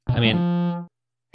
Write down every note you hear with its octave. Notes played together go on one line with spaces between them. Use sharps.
B2
A#2
A3
F3